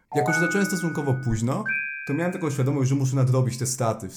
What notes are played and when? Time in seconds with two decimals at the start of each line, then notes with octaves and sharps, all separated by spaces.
0.12 G#4 D#5 F#5 A5
0.27 D#4 G#5 D#6 F#6 C#7
1.66 G6 G#6 D7 D#7